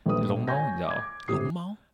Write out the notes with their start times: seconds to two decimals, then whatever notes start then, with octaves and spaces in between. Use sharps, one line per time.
0.06 A#1 G3 A3 B4 D#6
0.47 C#5 G#5 C#6 G6 A#6
0.88 D6 G#6
1.28 G1 A2 C4 G4 D#6 C7